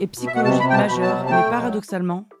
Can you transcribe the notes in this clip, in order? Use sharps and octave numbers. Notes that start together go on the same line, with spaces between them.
B2
E5
B2 F#5
C3 A5
C3 B5
G5
B2 A5
B2 B5
F#3 A5
C3
A5
A3 G5
B2
F#3